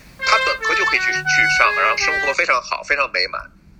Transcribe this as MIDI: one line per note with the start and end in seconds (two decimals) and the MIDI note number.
0.21 0.51 72
0.60 0.92 69
0.93 1.15 66
1.26 1.60 78
1.65 1.91 68
2.00 2.27 67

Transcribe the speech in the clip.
她本科就可以去去上，然后生活非常好，非常美满。